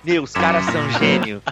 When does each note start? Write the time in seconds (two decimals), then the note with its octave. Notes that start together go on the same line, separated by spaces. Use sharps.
0.35 F#2 D6 G#6 B6 C#7 E7
0.67 A#2 F6 A#6
1.00 A2 F#3 A#3 B3 C5 E7